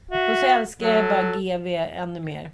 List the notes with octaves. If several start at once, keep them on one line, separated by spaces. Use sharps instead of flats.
F#4 E5
F#3 A4